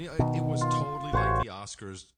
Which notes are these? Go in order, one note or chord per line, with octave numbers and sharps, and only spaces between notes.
B2 D#3
F4
A1 F#4 C5 C#5